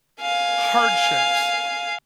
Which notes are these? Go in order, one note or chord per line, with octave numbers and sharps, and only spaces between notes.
F5 G#5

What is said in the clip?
hardships,